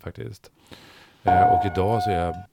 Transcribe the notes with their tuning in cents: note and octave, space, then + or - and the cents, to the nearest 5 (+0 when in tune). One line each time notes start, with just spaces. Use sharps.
F#5 -40